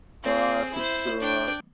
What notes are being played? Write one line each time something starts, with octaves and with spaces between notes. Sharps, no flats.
C4 G#4
E4 C5
D4 G5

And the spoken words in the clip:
Pa tudi, uh,